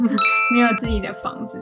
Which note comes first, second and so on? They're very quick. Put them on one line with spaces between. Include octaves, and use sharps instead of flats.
E6 E7 D7